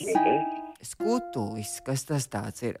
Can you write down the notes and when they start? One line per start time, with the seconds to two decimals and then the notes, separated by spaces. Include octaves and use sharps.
0.15 D#4 E4 G5 G#5
1.00 F4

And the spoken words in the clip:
Skutulis, kas tas tāds ir?